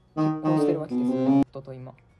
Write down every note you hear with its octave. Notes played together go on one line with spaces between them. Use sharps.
D#3
D#3
D3
B2
C3
C#3